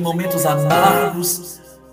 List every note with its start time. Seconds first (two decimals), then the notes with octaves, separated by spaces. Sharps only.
0.23 C#5
0.70 A1 E3 F3 G#4 F5